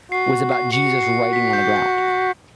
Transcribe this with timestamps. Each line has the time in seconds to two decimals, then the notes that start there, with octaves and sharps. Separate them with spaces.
0.12 F#4 C7
0.52 C7
0.72 F#4 C#7
1.03 C7
1.33 B6
1.53 G6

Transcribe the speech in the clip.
was about Jesus writing on the ground.